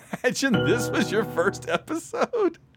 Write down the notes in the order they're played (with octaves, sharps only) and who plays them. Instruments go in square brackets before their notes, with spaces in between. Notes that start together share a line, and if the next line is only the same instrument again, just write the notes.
[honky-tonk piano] D#2 B2 F6 F#7